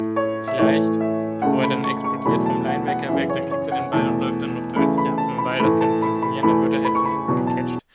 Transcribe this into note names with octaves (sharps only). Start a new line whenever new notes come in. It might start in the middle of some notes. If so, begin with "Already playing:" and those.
Already playing: A2 A3
C#5
E5
A2 E3 A3 C#5
E5
C#2 C#3 A3 F#5
B5
C#6
C#6
E2 B2 F#3 A3 B5
A5
F#5
F#5
F#2 C#3 E3 E5
C#5
C#5
F#5
E2 B2 A3 A5
E2 C#3 E3 A3 B5
B5
A5
B5
A2 E3 A3 B5
A5
B5
B5
E2 E3 A3 B5
B5
C#6
B5
E2 B2 F#3
A5